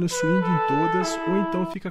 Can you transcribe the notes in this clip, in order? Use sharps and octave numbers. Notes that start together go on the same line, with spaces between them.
B4
A4
E4